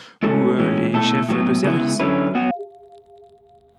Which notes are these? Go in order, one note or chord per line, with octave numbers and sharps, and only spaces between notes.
A2 G#3 C#4 F#4 A4
A2 E3 G#3 C#4
B2 A3 E4 A4
A2 F#3 B3
C#3 G#3 B3 E4
D3 F#3 C#4 E4 B4
F#3 B3 F#4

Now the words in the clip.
ou les chefs de service.